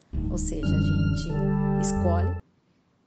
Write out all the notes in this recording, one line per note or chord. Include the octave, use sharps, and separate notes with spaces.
D1 D2 G2 D#4
F#2 D3 E3 G3 C#4 F6
D3 G3 A4
F2